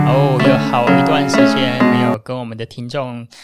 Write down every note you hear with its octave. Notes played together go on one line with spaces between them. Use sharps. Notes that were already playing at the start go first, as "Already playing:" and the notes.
Already playing: D3 F#3
A3 C#4
C#3 F#3
A3 C#4
B2 G#3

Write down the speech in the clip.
哦，oh, 有好一段时间没有跟我们的听众